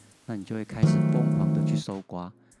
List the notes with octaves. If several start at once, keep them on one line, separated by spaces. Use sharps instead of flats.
D#3 F3 F#3 A3